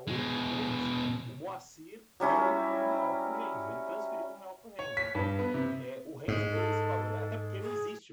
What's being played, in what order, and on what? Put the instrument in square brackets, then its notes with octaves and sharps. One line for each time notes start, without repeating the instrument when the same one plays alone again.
[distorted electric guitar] B2 G#3
[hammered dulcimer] F#3 G3 C#4 E4
[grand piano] C#5
B6
G2
B3
C3
[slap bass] G#2
[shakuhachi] A4
G#4